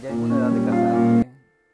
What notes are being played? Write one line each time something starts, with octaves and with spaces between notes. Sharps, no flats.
A#2
C#4
G3
F4
A#2